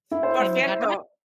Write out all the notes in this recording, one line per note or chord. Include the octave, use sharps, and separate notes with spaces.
E4 E5
C5